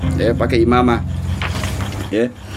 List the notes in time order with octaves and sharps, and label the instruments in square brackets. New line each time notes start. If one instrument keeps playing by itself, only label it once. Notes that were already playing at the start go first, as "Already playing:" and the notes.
[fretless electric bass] C2 F2 D3 C4